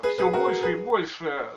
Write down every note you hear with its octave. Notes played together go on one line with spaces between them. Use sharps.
G#4 B4
G#4 B4
F#4 A#4
G#4 B4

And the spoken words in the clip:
все больше и больше